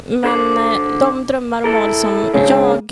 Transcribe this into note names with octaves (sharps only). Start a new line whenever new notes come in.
D3 C5 D5
E4 A4 A#4
C#3 G#3 C4 D4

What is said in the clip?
men eh, de drömmar och mål som jag